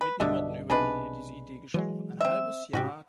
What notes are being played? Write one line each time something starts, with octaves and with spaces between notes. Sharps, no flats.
B4
B1 G2 B2 D3 D4 E5
B1 C3 G#3 D4 B4
E3 F#3 G#3
C4 E5
G#2 C3 C#4 F#4 G4